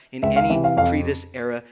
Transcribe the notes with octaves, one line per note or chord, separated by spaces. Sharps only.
C#2 E5
F5
C3 E3 E5
F5
F2 F5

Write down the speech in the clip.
in any previous era